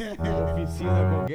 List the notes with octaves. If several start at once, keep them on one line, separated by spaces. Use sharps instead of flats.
E2
F#2